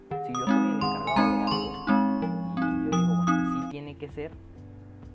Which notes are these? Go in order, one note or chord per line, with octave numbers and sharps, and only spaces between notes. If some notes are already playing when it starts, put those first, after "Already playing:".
D#3
D#6
G#3 C4 D#4
D#3 C6
G#5
G#3 C4 D#4 A#5
C6
D#3 C#6
G#3 C4 D#4
F3
C4 D#4
F3 D#6
C4 D#4 D#6